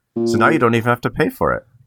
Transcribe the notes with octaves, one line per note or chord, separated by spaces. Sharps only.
A#2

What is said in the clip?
So now you don't even have to pay for it.